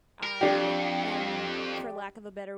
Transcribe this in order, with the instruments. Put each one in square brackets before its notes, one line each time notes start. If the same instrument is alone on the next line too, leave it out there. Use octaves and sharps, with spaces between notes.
[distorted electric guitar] A#4
[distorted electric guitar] F2 [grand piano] D4 G4